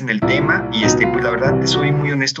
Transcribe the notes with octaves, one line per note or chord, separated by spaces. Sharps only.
C2 A#2 G3 E4
C#2 B2 F#3 D#4
F4
F#4
C2 C3 E3 G3
F#4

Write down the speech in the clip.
en el tema y este, pues la verdad te soy muy honesto,